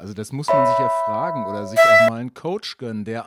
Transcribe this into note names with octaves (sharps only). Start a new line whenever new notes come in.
C#5 E5 B5
E5